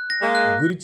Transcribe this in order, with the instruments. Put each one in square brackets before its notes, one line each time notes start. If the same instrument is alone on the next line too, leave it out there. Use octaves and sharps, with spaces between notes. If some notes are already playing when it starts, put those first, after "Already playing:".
Already playing: [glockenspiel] F#6
A#6
[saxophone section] G#3 A#3
[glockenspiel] F#6